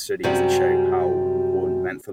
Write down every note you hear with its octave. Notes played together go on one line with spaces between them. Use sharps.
F#2 C3 G3 G#3 C4 F#4